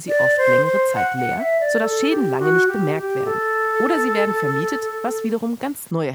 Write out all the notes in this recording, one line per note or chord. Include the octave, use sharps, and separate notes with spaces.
D5
C5
C5
F#5
F#5
E5
D5
A4
G4
F#4
G4
G4
A4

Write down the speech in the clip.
sie oft längere Zeit leer, sodass Schäden lange nicht bemerkt werden. Oder sie werden vermietet, was wiederum ganz neue